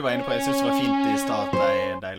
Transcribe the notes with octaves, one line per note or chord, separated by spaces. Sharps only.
C#4
C5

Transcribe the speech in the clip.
var inne på, jeg syns det var fint i stad at de, de,